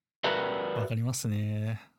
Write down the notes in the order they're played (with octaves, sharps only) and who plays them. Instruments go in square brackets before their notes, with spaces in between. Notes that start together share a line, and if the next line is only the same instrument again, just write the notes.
[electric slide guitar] F#4 A#4 B4 D5 E5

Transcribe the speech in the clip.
わかりますね。